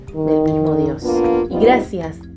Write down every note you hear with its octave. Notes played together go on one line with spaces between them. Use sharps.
D#3
A#3 B3 D4 F4
C3 G3 B3 D#4 F4